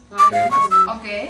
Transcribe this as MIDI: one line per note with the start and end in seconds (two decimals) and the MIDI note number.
0.19 0.28 86
0.33 0.50 77
0.51 0.66 85
0.71 0.82 88